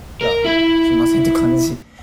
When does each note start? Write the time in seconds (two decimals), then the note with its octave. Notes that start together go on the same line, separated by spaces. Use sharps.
0.21 A#4
0.45 E4 E5